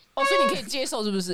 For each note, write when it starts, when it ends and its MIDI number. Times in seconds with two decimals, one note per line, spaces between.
0.20 0.49 73